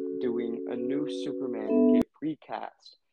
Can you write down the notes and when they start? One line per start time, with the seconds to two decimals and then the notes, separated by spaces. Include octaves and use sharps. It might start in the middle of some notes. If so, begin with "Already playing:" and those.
Already playing: C#4 F#4 A4
0.74 C#4 F#4 B4
1.65 B3 D4 A4 E5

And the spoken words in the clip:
doing a new Superman and get recast.